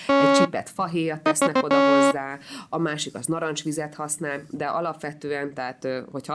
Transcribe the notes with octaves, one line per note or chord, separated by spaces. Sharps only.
C#4
D#4
C#4
C4
C#4